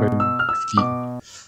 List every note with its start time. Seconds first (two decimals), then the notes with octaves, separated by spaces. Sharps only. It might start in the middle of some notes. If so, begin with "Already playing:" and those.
Already playing: B2
0.20 E6
0.39 F6
0.49 E6
0.77 B2 D6